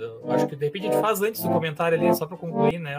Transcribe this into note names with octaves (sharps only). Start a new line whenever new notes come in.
D3 G3 B3 D#4
D3 G3 B3 D#4
A2 F3 A3 C4
A2 F3 A3 C4
D3 G3 A#3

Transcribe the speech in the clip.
Acho que de repente a gente faz antes do comentário ali, só para concluir, né?